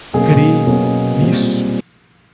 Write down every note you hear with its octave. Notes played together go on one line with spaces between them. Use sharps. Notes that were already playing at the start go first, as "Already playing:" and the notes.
B2 F#3 A#3 C#4 G#4
B2 F#3 A#3 C#4
A#2 G3 C4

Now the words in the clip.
crê nisso?